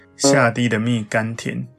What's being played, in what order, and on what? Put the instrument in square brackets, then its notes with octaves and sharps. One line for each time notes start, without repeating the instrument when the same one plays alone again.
[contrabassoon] C#3 [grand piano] C#5